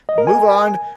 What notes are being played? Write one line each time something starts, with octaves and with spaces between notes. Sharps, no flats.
D#5
A#4
G#5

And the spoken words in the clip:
Move on."